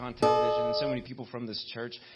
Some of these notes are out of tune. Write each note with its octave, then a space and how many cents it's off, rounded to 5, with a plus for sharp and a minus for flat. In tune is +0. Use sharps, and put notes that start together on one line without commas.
A4 -40 D#5 -45